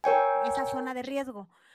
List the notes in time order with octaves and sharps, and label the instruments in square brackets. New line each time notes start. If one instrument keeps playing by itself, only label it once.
[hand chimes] A#4 C#5 G5 G#5